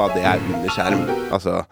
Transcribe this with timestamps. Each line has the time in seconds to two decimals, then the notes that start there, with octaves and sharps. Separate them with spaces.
0.07 C#5 E5 G#5
0.24 G1 F#2 A2
0.49 A#4 F5
0.68 A5 C#6 E6 F6 D#7 F7
0.89 B2 D3 G#3 C4 D4 F4
1.07 B3 F#4 G4 A#4 G5